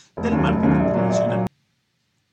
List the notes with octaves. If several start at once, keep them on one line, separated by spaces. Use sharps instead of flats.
F1
D#2 C#3 F#3
F1
D#2 C#3 F#3
A#1
A#2 F#3
A#1
A#2 F#3